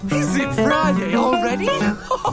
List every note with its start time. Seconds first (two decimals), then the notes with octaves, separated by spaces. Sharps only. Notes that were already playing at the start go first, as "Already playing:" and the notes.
0.11 D3
0.27 F#2
0.40 C#4
0.58 A3
0.70 C#5
0.83 F#3
0.96 G3
1.13 A#3
1.33 F4
1.50 G2
1.68 C#5
1.81 G#3